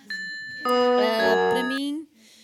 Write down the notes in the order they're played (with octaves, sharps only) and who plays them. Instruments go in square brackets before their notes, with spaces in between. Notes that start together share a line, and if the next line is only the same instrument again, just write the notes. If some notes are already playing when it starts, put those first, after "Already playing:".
[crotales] A6
[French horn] B3 [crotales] D#6
[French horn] F#2 [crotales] G#6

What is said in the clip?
Uh, para mim